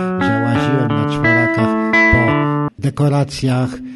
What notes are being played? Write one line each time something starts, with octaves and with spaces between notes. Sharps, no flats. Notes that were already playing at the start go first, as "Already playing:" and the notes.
Already playing: F#3
C#4
D3
D3
E4
A3
E4
D3